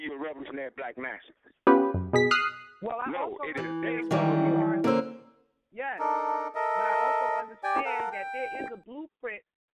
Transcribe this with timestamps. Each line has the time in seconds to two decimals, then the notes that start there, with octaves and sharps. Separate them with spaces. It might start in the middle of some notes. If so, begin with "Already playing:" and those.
1.67 B3 C#4 F4 G4 B4
1.94 F#2
2.13 B2 G#4 B6
2.31 D#6 F6 F#6 C7
3.57 E3
4.11 D#3 E3 F#3 G3
4.84 D3 A#3 C#4 C5 E6
5.99 D4 D#4 A4 A#4
6.55 A4 A#4 D#5 E5
7.64 G4 D5 G5 G#5
7.85 A4 A#4 F5 F#5
8.12 G5